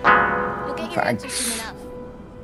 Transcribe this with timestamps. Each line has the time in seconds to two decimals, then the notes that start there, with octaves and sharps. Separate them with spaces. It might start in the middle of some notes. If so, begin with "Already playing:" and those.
0.04 A#2 C#3 F3 F#3 G#3 B3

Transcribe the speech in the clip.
You'll get your Fine. soon enough.